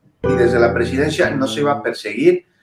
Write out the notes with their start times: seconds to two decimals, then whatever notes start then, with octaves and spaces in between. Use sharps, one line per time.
0.24 F2 B2 D3 G4 B4
1.24 A2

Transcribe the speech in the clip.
y desde la presidencia no se iba a perseguir